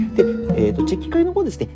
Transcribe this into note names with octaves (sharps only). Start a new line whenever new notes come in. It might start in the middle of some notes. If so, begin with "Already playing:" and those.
Already playing: A3
A#4
F3
D#4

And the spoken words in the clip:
で、えっ、ー、と、チェキ会の方ですね。